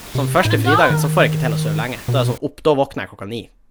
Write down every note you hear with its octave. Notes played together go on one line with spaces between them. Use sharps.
C3
A2
D#3
B2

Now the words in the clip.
Sånn første Ja, da- fridagen så får jeg ikke til å sove lenge. Da er jeg sånn opp, da våkner jeg klokka ni.